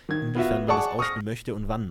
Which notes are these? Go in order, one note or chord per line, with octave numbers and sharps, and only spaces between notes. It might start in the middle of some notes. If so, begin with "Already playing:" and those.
D#3 G#6
B3 F4 F#4 E5
G#4 D5 F#5 A5 C#6
C#6 D#6 F6 A#6